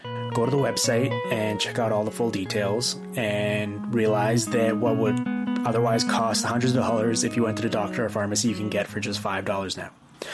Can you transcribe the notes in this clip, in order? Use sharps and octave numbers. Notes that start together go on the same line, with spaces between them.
A#2 B4
A#4
F#3
B4
A#2 C#5
B4
F#3
A#4
A#2 G#4
F#3
A#2 G#4
F#3
B2
G#3
B2 E4
G#3 D#4
B2 C#4
B3
G#3 B3
B3
B2 A#3
B3
G#3
A#3
G#2 A#3
F#3 B3
G#2 D#4
F#3
G#2
F#3
G#2
F#3